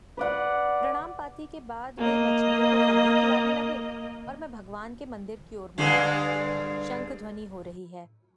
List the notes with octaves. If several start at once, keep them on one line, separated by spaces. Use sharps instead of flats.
B4 D5 F#5
A#3 D#5
G2 D3 G#3